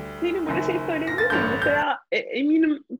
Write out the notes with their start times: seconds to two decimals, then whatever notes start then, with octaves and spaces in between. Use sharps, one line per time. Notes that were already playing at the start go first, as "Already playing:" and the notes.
Already playing: D2 D3 G3
0.46 F#1 F#2 D#3
1.07 A#6
1.18 A6
1.30 A1 G2 D3 G6
1.62 G6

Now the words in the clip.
Benim burada şey söyleyebilir miyim? Mesela e, eminim